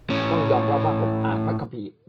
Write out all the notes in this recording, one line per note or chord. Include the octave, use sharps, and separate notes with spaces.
A2 C#4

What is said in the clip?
ต้องยอมรับว่าผมอ่านพระคัมภีร์